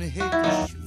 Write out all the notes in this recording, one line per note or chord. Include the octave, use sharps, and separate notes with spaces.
F#4
E4
D#3 F#3 A#3 D#4